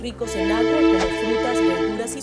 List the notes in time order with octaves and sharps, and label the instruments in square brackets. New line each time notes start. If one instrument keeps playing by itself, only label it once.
[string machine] E4 A4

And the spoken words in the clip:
ricos en agua como frutas, verduras y